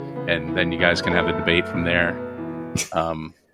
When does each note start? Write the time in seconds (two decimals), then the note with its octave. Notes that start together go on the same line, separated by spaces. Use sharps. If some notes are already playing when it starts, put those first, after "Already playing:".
Already playing: C#3 E3
0.16 B3
0.47 E3
0.79 F#2
1.03 B4
1.10 A3 A4
1.42 A3
1.74 B2
2.06 B3
2.37 E3